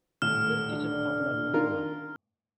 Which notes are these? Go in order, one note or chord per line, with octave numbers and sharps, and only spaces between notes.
D#1 A2 F6 E7
D4
D3 D#3 F4 A#4